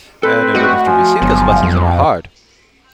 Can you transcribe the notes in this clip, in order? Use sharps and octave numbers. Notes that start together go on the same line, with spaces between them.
C4 A4 B4
A3 F#4 D5 D#5
F3 G#5
G1 G#2 F#3 B3
F2